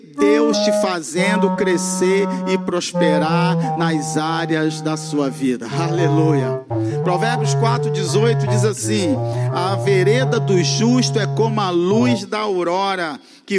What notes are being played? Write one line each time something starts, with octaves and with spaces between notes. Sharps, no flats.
D4
G#3
F3
F#3
F#3
F3
D#3
E3
D#3
E3
D#3
C#3
D3
C#3
C3
A#2
A2
D3
E3
D#3
D3
C#3
D3
C3
C#3
B2
A2
G#2
A#2
B2
C3
A#2
C#3
C#3
D3
C#3
C3
B2
A#2